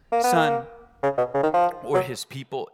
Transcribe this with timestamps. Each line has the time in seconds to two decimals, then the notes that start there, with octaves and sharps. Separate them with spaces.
0.12 A#3
0.24 B3
0.36 A#3
1.03 C#3
1.18 B2
1.34 C#3
1.43 D#3
1.54 F3
1.94 F#3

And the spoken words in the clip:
Son or his people.